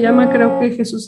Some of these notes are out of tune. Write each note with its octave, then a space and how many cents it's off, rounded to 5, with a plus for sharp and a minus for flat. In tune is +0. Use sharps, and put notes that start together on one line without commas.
F3 +45 C#4 +0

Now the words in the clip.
llama, creo que Jesús,